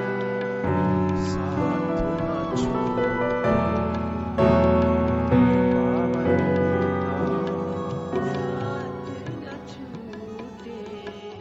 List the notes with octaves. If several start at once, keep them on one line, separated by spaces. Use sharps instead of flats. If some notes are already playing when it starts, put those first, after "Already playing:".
Already playing: B2 G3 B3 B4
F#2 D3 F#3
F#2 E3 B3 D4
E4
E4
B2 F#3 B3 G4
A4
B4
D5
E2 B2 F#3 A3 D5
E2 B2 F#3 A3 C#5
B2 F#3 B3
F#2 C#3 F#3 B3 B4
G4
F#2 E3 G3 B3 G4
C#3 G3 B3 F#4